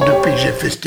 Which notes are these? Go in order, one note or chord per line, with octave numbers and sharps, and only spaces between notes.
C#5
G4
C5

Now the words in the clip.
depuis que j'ai fait cette